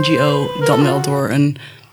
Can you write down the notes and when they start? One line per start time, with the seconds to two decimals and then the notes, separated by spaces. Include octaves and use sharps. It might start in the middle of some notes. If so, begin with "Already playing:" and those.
Already playing: C5
0.30 B4
0.61 A#4
0.71 A4
0.82 F4
0.92 F#4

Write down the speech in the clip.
NGO, dan wel door een,